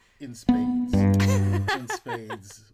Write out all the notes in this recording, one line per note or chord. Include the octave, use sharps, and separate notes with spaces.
B3
G2